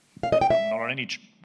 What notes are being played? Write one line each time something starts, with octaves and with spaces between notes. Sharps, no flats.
F5
D#5
G5
E5